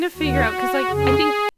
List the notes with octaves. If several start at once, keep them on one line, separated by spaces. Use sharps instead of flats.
D#2 D#3 F#4
F2 C#3 G#4